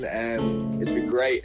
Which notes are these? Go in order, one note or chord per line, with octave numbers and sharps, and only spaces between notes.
C#3 F3 G#3 A3
D3 D#3 A3 B3 A5 C7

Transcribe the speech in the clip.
Um, it's been great.